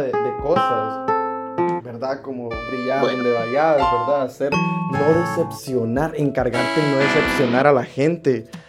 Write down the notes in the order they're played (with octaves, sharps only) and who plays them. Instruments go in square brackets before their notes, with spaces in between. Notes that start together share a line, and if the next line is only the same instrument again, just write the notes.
[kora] G#4
C4
A4
F3
[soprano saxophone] D5
[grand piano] F5 A5 C6
[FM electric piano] E3 F#3 [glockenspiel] A5 C#6
[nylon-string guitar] A2 C#3 G#5 [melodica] A4 C#5
[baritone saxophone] C#4 [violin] E4
[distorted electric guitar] C2 B2 [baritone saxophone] G#2 [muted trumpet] D4